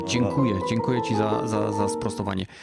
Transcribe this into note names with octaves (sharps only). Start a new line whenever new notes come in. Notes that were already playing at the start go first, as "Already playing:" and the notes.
Already playing: E3 A#4 A#5
C4 B4 B5
B5
E3 C5 C6
E3 B4 B5
A#4 A#5
E3
A4 A5
C4
G#4 G#5
D#4 A4 A5
D#4 A#4 A#5
A5
A#3 A#4 A#5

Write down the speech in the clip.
No, dziękuję, dziękuję ci za, za, za sprostowanie.